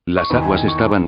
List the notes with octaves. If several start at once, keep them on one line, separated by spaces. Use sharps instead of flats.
C#6
E2 D#3 B5
G#5
G#5
C#6